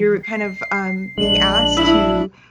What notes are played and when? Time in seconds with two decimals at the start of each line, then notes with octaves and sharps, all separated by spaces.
0.23 C7
1.18 A#1 G#3 D4 F#7
1.77 E4